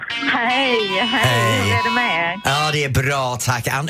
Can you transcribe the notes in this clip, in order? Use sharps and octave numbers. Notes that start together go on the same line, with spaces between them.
A#3
C6
D4 B5
G4
B5
G4
B5
F#4
C6
B5
C6
B5
G4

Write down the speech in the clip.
Hej, hej, hur är det med er? Ja, det är bra tack Ann.